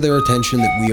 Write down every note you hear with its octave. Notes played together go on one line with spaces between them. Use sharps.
D#6
F#5